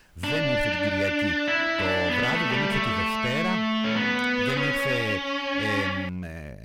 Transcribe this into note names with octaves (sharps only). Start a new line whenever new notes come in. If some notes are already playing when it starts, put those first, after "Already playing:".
D4
E4
D4
B3
B3
A3
G3
A3
C#4
B3
C#4